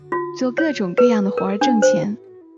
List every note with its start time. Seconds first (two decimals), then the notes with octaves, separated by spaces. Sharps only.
0.12 F4
0.58 C#5
0.98 B4
1.37 A#4
1.61 D4
1.82 C5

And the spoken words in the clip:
做各种各样的活儿挣钱，